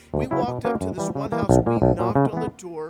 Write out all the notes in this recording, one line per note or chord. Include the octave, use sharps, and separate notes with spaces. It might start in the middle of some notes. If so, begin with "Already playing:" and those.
D2
C#3 F#3 C#4 E4
B2
A#3 C#4 F#4
F#2
E3 G3
C#3
E3 A#3
B1
A#2 A#3
B1
A#2 F#3
C#3
E3 B3